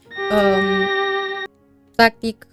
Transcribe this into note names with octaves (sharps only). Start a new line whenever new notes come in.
G4 A#6